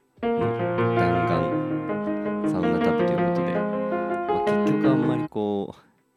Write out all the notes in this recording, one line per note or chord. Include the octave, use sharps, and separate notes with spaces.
A#3
A#2
F3
A#2
F4
F4
C4
D#3
D#3
G#3
D#4
G#3
D#3
A#3
A#3
F3
F3
C4
G#3
C4
F4
F4
G#4
G#3
D#3
D#3
D#3